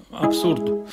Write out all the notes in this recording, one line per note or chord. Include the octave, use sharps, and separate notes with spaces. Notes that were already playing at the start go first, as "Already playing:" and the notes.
G#3 E4 G#4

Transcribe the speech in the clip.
абсурд,